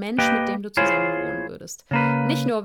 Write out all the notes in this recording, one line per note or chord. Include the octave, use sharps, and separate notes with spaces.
A#3 G4 B4 D#5 G5
E4 F4 G#4 C5 C#5
C#3 A#3 B4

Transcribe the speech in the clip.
Mensch, mit dem du zusammenwohnen würdest. Nicht nur